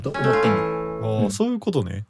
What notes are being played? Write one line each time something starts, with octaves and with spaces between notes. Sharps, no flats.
C#4
A3
F4
E3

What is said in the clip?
と思ってんねん。あそういうことね。